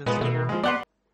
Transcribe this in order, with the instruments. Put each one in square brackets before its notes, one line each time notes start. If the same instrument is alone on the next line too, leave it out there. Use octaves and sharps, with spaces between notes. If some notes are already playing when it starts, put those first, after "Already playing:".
[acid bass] A#2 [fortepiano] G#3 B3 B4
[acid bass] B2 [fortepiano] A3
[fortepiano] F3 G#3
[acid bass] B3 [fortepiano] D5 F#5 C6